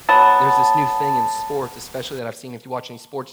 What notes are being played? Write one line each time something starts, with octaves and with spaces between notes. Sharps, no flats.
F#3 B3 A5